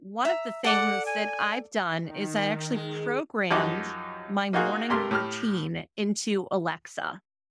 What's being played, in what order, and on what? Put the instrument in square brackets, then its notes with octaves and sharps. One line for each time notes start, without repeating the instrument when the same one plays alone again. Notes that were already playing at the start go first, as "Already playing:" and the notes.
[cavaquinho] E5 A#5
[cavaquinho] A4 D5 D6 [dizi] F#5
[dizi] G#5
[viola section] D#3
[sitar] G#3
[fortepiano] F#2 F3 D#4 F#4 G4 D6
A#3 D#4 F4 F#4 G#4
G2 C3 A3 A#4 C6
A2 G4 F6